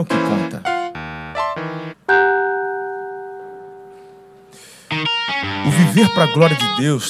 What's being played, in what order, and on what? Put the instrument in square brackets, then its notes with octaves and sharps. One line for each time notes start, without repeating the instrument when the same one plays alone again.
[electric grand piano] E3 A#3 C#4 E4 C5
F4 F5 F#5
D#2
D5 E5 A5 C6
D#3 E3
[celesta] G4 F#5 G#5 A#5 F#6 G6
[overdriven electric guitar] D#3
A#4
C#4
G2
G2
A#4
C#4
G#4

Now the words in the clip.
o que conta. O viver para a glória de Deus